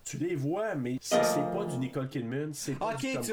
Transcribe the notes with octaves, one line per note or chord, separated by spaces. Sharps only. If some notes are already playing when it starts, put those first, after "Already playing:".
D2 B2 F3 A#3 D#5